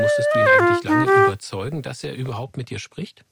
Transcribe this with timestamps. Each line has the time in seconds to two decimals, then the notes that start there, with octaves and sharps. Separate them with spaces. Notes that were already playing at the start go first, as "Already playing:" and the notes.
Already playing: D5
0.32 D#5
0.46 C5
0.59 F4
0.88 D#4
1.06 G4